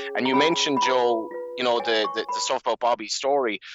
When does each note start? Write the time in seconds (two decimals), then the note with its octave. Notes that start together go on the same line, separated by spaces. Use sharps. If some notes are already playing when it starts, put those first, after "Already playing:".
Already playing: C#4 G#4 C#5
0.25 A#5
0.33 C#4 G#4 C#5 B5
0.77 B5
0.82 F4 B4 A#5
1.31 F4 B4
1.79 F#4 A#4 C#5 G#5
2.04 C#6
2.29 F#4 A#4 C#5 B5